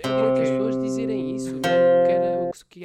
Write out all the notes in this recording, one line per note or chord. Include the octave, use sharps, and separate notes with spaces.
C3
F3